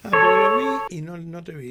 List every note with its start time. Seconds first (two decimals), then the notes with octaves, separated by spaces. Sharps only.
0.13 A4 C#5